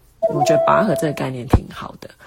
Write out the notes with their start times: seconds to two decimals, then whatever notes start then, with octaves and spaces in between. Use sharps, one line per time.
0.22 E5
0.28 A#4
0.34 F4
0.39 F#5
0.45 E5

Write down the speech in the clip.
我觉得拔河这个概念挺好的。